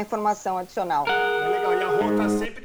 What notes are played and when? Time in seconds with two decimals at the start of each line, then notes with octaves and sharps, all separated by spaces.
1.07 G#4 A#4 F#5
2.01 G#2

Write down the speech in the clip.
informação adicional. Bem legal. E a Rô tá sempre